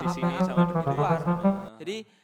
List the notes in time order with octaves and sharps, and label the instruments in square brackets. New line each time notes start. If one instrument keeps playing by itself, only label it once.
[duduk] F3
F3
F#3
F3
E3
C#3
D3
E3
F3
G3